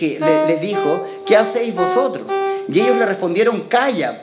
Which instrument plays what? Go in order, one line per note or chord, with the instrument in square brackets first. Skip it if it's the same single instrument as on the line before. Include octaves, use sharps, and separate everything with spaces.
[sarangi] D#4
G4
G4
F#4
G4
G4